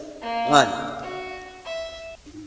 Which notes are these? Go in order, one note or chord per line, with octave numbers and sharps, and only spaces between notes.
A#3
F#4
E5